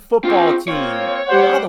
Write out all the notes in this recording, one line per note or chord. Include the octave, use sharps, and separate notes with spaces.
C4 F4 G#4
A#3 C4 F4 C#5
G3 G4 C5 F#5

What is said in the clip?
football team. How the